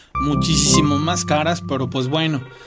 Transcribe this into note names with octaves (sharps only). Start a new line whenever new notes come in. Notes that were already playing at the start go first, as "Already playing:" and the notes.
C2 D6
C3 E3 G3
C2
C3 E3 G3
C6
G2 D6
F3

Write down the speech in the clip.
muchísimo más caras, pero pues bueno,